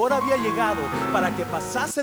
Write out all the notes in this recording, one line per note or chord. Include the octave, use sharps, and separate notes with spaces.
G#2 C6
C#6
C6
E3 A3
C#6
E2 D#6
D#6
C3 D#3 F#3 A3
E6
G#2
D#3 F#3
A2